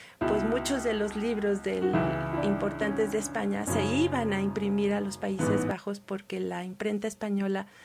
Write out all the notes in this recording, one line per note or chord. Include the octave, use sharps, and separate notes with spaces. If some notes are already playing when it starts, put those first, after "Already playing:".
C#2 B2 E4
F#4
C#2 C#3 E3 E4
E4
D4
C#4
F#1 F#2 C#3 C#4
A1 G#2 E3 B3